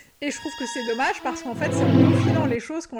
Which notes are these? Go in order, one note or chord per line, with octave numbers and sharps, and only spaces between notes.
A#5 G#6
E4
G#2 B2 E3 C4 C#4 E4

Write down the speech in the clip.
et je trouve que c'est dommage parce qu'en fait, c'est en peaufinant les choses qu'on